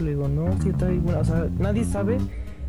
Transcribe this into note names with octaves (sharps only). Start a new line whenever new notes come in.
F#2
D#2
C#2
D2
F#1
A#1
F2
D#1
F2
G#2
G2